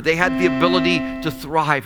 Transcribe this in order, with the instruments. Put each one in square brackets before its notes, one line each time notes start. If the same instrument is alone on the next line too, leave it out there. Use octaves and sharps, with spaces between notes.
[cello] C4 E5